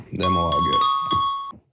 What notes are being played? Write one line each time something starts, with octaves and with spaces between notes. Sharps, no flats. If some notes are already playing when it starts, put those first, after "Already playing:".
C#6
C#6
C#6
D#6
C#6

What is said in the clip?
det må være Aguero.